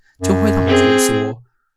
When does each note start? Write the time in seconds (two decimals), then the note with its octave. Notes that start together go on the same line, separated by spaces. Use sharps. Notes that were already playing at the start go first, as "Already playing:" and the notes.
0.22 F#2
0.67 C4 G#4